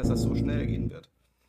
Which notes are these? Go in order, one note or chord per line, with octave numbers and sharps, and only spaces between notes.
A1 E2 A#2 C#3